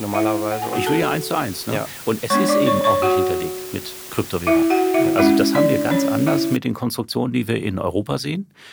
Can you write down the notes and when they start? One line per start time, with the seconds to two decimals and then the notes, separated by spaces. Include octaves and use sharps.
0.14 E4 E5
0.51 F#5
0.62 G#5
0.73 F#4 F#5
0.86 A4 A5
2.30 G#3 B3 D4 C#5 C#6
2.49 D5 D6
2.66 C#5 C#6
2.84 C#5 C#6
3.02 F#4 F#5
4.47 E4 E5
4.70 F#4 F#5
4.94 E4 E5
5.18 G#3 C#4 E4 E5
5.55 D4 D5
5.91 C#4 C#5
6.27 E4 E5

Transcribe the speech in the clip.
normalerweise. Und ich will ja eins zu eins. Ne? Ja. Und es ist eben auch nicht hinterlegt mit Kryptowährung. Ja. Also das haben wir ganz anders mit den Konstruktionen, die wir in Europa sehen.